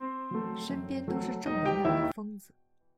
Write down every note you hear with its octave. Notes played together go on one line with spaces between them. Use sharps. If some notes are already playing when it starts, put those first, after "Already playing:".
Already playing: C4 C5
F#3 A3
F#2
F#3 A3
E1 D#4 D#5
G4 G5
D#2 D#3 E4 E5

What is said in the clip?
身边都是正能量的疯子。